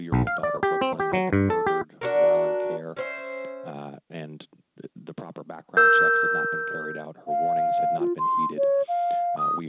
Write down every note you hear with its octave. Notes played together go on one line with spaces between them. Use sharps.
B1
F5
D5
G4
C4
G4
F#3
G2
A4
G4
D4 F#4 A#4
C#4 C5 E5
A#4 E6 G6
F5
F4
C6
C#5
F5
D#6